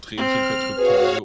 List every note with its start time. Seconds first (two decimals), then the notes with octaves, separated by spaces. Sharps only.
0.17 C4 F6
0.77 F#4 G#4 B4 C#5 F5